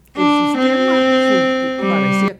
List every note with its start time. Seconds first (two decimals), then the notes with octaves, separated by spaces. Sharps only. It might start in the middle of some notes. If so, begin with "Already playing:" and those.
0.17 D4
0.57 C4
1.80 G3